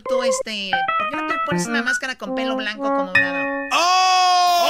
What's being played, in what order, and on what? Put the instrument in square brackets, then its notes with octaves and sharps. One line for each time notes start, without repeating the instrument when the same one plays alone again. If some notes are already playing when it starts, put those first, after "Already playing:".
[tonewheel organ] C5
[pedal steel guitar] G5
E5
D#5
D#4
E5
F3
A#3
F#6
[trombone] C4
C#4
[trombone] C#4 [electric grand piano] A6 A#6 D#7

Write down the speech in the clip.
Tú, este... ¿Por qué no te pones una máscara con pelo blanco como Obrador? ¡Oh!